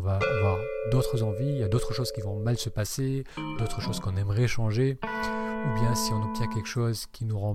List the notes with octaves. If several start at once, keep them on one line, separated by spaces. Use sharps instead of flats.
A4 C5 C#5
D#3 D#4 A#5 D#6 D7 F#7
G4 F5
D3 F3 F#3 C4 B5
A3 B4